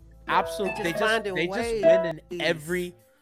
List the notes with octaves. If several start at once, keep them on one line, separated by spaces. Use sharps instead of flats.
E4 B4
A5
G#5
C#5
D#5
E4 B4 E5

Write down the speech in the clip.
Absolutely. They just just, they just win in every